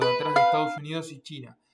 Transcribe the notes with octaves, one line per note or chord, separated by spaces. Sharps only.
B4
F5